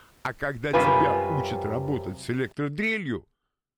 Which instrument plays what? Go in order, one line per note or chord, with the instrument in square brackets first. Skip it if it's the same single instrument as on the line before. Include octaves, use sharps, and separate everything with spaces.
[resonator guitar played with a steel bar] F#2 C3 G3 F4 B4 G#5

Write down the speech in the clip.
а когда тебя учат работать с электродрелью,